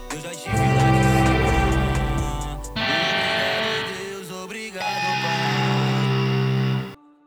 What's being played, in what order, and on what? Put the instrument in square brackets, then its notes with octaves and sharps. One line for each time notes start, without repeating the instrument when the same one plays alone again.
[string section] C2 A2 G4
[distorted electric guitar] A3 G4
[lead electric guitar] C2 G#5